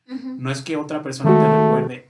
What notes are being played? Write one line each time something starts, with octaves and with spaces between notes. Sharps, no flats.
D#3 G#3 A3 F#4